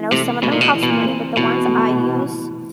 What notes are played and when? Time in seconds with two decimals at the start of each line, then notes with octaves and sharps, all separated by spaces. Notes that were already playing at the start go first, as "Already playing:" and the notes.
Already playing: E3 C4
0.12 C3 A3
0.43 B2 A3
0.52 A#2
0.61 B2
0.75 E3
0.83 B2
0.90 A#2
1.06 C4
1.37 B2 E3
1.68 A3
2.00 E3
2.31 E3